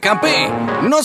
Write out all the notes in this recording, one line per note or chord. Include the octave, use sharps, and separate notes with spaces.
F#4 G#4
D3 D#3 F#3 C4 G#4 A4
A#2
G3 G#3 F#4 G#4 C#5 D#5